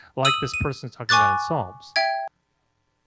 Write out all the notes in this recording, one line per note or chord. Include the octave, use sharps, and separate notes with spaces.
D#6 E6 D#7 F#7
D#7
G#5 C#6 D6 F#6 A6
E5 G5 G#6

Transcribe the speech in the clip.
like this person is talking about in Psalms.